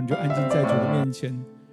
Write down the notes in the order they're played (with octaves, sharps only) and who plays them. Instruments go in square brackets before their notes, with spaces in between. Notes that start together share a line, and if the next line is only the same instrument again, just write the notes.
[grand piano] G3 F5
E5
C4
D5
A2
D5
A2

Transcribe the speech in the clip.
你就安静在主的面前。